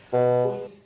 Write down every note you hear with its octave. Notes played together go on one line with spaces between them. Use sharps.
B2